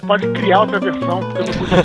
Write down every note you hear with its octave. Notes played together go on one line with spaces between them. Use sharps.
F#3
A#2 A#4
C5
F#3 B4
B4
C4
C5
C4 D5
A#2 C#5
A3 B4
C#5
A3
C5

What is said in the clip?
pode criar outra versão, porque no budismo